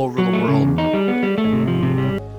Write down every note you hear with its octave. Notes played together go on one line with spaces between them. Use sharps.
F#3
A3
C#3
E2
D#4
G3
B3
G3
A3
C3
F3
C3
G3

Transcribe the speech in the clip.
over the world.